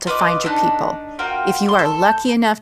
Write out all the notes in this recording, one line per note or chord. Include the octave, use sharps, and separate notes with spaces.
F4 B4 D#5 D6
A3 D4 D#4 F#6
F4 F#4 A#4 G5
D5 C6
A4
G6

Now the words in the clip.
to find your people. If you are lucky enough